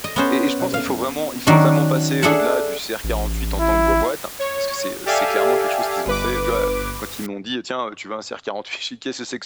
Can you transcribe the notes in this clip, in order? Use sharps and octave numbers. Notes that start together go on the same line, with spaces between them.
D#5
B3 C#4 C5
F5
D#3 F#3 C#4 D4
D4 G#4 A4 E5 F#5 A5
A1
E4
C#5
G4 A4 D5 E5 F5 G#5
G1 B4 D6